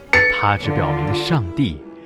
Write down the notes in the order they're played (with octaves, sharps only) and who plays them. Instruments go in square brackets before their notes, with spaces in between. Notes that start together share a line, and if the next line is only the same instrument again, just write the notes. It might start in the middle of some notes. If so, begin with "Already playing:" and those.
[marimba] B4 A6 [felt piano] C#7
[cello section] D3 F4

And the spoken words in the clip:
它只表明上帝。